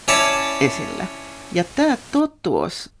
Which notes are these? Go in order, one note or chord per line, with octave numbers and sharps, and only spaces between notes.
C#4 E4 C#5 D5 A5